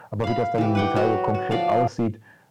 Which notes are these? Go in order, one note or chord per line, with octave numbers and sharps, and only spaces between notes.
F5 B5
E3 G4
B4 F#5 G5
F#3 F#4
F#4
F3 D5 F5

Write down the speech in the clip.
Aber wie das dann im Detail konkret aussieht,